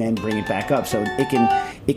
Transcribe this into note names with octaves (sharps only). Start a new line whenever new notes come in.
C5
A5
A5
F#4
F#4
F#4
A5
A5
G4
F#5